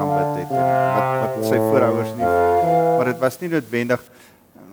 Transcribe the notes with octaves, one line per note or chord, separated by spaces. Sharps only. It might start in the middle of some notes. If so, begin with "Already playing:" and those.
Already playing: D3
F5
C3 F5
A2
F2 F5
E3